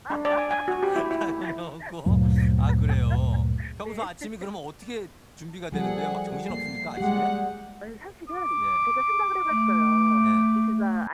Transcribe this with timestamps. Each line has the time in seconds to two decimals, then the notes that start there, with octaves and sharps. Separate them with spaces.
0.10 D4
0.25 D5
0.38 G#5
0.51 G#5
0.68 F#4
0.83 G4
0.96 E4
1.11 E4
1.28 E4
2.06 D2 G2 A#2 F#3
5.72 F3 G3 G#4 A4 F#5
6.50 A#3 C7
6.97 G3 G#3 G4 F#5
8.29 D6
9.50 A3